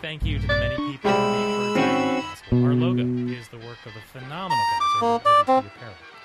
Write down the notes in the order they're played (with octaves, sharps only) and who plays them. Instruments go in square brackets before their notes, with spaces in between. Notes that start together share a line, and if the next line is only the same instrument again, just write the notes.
[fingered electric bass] A#1 G2 A#2
[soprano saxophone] D5
[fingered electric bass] D4 [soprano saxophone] C#6
[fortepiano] C2 G4 D5 [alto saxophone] G#3 [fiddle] B5 E6
[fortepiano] D#3 G5 [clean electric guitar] C4 C#4 F#4
[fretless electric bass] B2
[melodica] A#5
D6
A#3
D5
C4